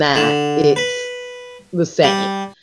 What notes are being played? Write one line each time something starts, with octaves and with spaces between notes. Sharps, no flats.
D3
B4
G3